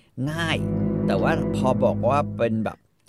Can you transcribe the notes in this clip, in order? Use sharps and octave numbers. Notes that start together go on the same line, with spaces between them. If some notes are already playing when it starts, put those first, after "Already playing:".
G#1 G#2 E3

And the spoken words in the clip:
ง่ายแต่ว่าพอบอกว่าเป็นแบบ